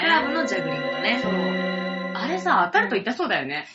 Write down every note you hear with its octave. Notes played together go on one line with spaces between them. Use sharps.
B3 C4 F4 B4 C#5 B6
F#3 D#5